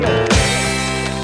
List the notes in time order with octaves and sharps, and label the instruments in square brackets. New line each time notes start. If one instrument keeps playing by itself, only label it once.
[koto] A2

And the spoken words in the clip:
deal.